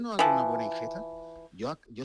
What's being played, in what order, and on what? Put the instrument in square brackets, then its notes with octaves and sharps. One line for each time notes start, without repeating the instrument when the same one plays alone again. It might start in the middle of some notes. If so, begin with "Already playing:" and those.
[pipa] E3 F3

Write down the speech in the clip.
no hago una buena ingesta, yo, yo